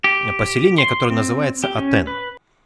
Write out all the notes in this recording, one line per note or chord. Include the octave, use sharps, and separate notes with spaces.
G4
C6
C4
G4
C#4
B4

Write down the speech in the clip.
поселение, которое называется Атен.